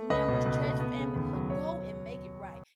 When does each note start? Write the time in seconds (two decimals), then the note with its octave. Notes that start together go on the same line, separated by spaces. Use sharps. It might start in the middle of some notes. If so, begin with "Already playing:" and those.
Already playing: A3
0.10 C#2 B4 D#5
0.28 B2
0.46 C#2
0.63 A3
0.80 B3
0.98 C#3
1.16 D#2
1.33 F#3
1.50 C#5